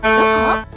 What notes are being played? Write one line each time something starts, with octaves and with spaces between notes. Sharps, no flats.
A3